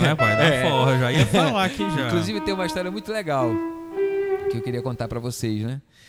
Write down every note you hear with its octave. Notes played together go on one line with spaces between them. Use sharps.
E5
A#4
D#4
D#4
E4
G4